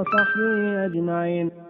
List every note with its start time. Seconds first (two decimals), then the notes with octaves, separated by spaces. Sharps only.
0.07 D6
0.12 E6
0.18 G6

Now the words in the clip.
وصحبه أجمعين.